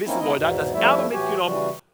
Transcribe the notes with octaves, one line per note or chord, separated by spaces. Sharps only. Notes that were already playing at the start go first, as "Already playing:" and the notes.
A#3 C4 C#4 D#4 E4
D#3 G#3 B3 D#4 E4 D#5
E2 G#2 B2
F2 F3 G3 A3 E4 E5
A2 E3 F#4 G4 G#5
C#3 E3 G3 F#4